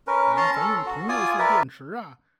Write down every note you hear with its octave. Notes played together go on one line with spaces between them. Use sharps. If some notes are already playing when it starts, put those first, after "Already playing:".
C#4 A#4 B4
C#4 A5 A#5 C6
A4
F#4
F4 D5 G#5 D#6
A#4 B4 D5 E5